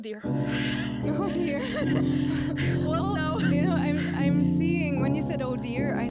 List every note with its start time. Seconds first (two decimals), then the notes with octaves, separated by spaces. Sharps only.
0.23 C#2 B2 G#3 D4
1.02 C#2 B2 G#3 D4
1.81 F1 F2 D3
2.60 F1 F2 D3
3.39 F#1 F2 D3 F3
4.18 F#1 F2 D3 F3
4.97 C#2 B2 G#3 C#4
5.76 C#2 B2 G#3 C#4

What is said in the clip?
dear. Oh dear. What oh, now? You know, I'm I'm seeing when you said "oh dear," I